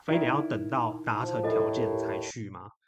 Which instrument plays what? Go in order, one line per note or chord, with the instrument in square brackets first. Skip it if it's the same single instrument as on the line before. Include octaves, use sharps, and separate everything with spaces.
[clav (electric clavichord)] D#3 E4 D5
[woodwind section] F3
[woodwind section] D#2 A2 [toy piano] A4 D#5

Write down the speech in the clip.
非得要等到达成条件才去吗？